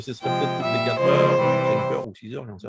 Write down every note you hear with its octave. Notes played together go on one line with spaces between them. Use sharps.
C3 F3 G#3 G5
A#2 G3 E5
C#3 F3 G#3 C5
C3 E3 G3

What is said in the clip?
Ce serait peut-être toutes les quatre heures ou cinq heures ou six heures, j'en sais